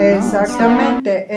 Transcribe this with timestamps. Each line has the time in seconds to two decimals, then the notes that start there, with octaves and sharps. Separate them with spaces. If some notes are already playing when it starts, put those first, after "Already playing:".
Already playing: D4
0.48 B3
0.59 A#3
0.69 B3
0.80 E4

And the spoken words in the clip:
Exactamente.